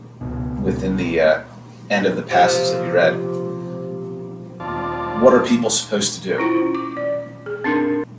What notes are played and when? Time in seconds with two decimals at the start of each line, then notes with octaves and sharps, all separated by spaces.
0.21 C#2 B2
2.31 C3 F3
4.60 D#2 C4 F4 D5 A5
6.38 C#4 E4 F4 C5
6.75 D6
6.97 D5
7.46 G#4
7.64 C4 D4 D#4 A#4